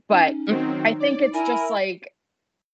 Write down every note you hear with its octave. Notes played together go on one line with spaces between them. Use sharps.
C#4 D#4
D#3 F#3 C4
C#5 D5
E4 A#4 G#5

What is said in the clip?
But Mhm. I think it's just like